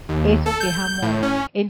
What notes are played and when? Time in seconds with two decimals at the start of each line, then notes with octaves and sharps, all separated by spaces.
0.09 D#2
0.46 A4
0.60 G6
1.02 A2
1.22 C#4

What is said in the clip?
eso que es amor, en